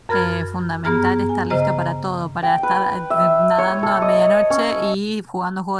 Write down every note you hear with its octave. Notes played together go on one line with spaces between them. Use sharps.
F#2 A#4 B5 F6 G#6 A6
G2 B3 G#4 A#5 F6
G#5
C#3 C5 D#5 A#5
G5
B4
E5
C#5
A4
D#5
C#4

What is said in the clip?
Eh, fundamental estar listo para todo, para estar eh, nadando a medianoche y jugando juego